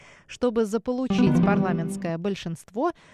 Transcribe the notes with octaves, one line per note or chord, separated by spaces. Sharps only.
G3
B3
D#3
F3
G3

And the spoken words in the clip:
Чтобы заполучить парламентское большинство,